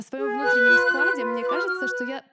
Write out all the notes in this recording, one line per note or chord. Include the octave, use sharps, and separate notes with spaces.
G#4
B4 F#6
F4
B4
F4
B4 F#6
D6
F6
F#4 F6
F#6
B4 F#6